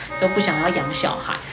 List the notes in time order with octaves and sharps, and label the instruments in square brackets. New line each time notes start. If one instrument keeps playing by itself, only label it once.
[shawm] D#4 [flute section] C#5 D5 G#5
[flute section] C#4 C5 D#6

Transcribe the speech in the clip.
都不想要养小孩。